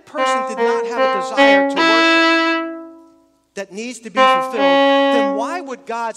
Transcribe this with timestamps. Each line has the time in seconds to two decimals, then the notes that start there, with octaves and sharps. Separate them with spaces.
0.18 C4
0.57 A#3
0.97 C4
1.38 C#4
1.77 E4
4.17 C4
4.57 C#4